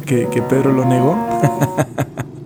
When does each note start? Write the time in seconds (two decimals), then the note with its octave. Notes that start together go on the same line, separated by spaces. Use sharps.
0.08 B3
0.24 F#3
0.38 B2
0.53 F#3
0.68 F#3
0.82 F4
0.98 F#3
1.12 A#3
1.27 F4
1.41 F#3
1.56 F#3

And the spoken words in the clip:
Que, Pedro lo negó.